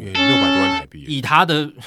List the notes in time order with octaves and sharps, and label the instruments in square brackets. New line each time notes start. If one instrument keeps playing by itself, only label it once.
[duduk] C#4 [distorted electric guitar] A4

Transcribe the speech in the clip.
因为六百多万台币，以他的